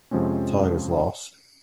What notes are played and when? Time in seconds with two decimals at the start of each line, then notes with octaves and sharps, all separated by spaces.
0.11 F2 C3 F3 G#3 C4 C#4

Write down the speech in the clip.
Tigers lost